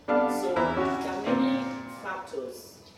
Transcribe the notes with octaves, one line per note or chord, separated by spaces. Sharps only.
G3 B3 D4 A4 F5
E2 E4 A#5
C#4 F#4
A#2 C4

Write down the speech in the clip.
So there are many factors